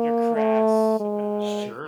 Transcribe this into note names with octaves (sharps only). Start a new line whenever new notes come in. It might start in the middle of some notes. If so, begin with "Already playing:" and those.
Already playing: A#3
A3
G#3